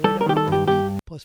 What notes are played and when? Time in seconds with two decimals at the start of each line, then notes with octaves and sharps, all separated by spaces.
0.04 G3 A4
0.21 A#4
0.26 D#3 G4
0.37 A4
0.47 G2
0.52 G4
0.68 G2 G4